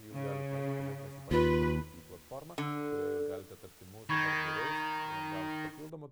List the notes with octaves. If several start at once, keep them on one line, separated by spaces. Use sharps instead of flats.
C#3
D#2 F4 B4
D3
D#3 B5 C#6 G#6